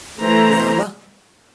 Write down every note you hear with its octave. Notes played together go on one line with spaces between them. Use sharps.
E3 A3 C5 A#5